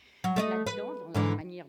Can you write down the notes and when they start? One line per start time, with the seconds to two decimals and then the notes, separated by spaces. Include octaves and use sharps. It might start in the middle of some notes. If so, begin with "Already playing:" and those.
0.24 F#3
0.36 A3 D5 D#5
0.67 B4
1.14 G#2 D3 E3